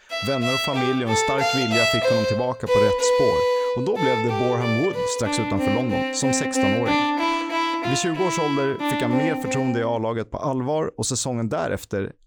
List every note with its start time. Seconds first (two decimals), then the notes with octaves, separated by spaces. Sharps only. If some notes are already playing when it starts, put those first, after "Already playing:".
0.11 E5
0.42 E5
0.75 G4
1.07 A4
1.40 F5
1.72 E5
2.04 C5
2.68 B4
3.00 B4
3.97 A4
4.29 G4
4.62 D5
4.94 B4
5.26 D4
5.58 C4
5.91 C4
6.22 C4
6.55 C4
6.87 D4
7.19 E4
7.51 E4
7.84 F4
8.16 E4
8.80 D4
9.12 C4
9.45 C4